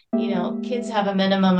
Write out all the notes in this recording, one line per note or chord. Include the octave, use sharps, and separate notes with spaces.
G#3 A#3 G4 E5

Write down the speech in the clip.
you know, kids have a minimum